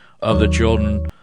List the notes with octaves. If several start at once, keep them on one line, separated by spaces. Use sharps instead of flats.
D5
D#2 D#3 F#3 C#5